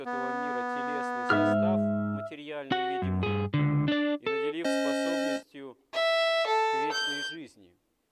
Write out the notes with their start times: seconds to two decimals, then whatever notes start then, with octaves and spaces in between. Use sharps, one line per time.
0.05 B3
1.30 G#2 E5 F6
2.72 F#4 F#5
3.02 F#2
3.23 G2 G#4
3.54 C#2 D3
3.88 D4 D5
4.27 A4
4.64 C#4 C5 D#5
5.94 E5
6.47 A4
6.92 G6